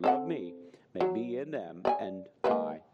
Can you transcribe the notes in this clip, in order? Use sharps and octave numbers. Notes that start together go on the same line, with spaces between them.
C4 A4 F#5
F#3
D5 D#5 G#5
G#3 A#3 B4